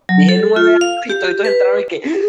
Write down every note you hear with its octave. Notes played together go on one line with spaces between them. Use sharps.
F#3
A4
F4
F5
G4
B4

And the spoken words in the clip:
Dije nueve años y todos entraron y que,